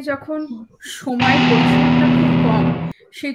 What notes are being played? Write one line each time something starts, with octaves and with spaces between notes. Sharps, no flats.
E2 C3 E3 B3 G5 A#5